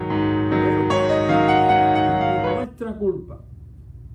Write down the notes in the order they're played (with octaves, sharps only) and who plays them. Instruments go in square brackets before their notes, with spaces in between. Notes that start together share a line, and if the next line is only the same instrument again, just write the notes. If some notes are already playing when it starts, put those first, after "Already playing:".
Already playing: [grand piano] G#2 D#3 F#3 C#5
G#2
D#3 F#3
G#2 C#5
D#5
D#3 F5
F#3
F#5
G#2 F#5
F#5
D#3 F#3
F5
B4
C#5